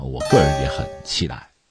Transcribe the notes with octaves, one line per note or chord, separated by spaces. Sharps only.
G4 C#5 D#5 A5